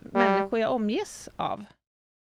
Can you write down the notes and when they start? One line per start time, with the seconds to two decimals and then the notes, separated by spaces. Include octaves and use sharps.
0.15 G3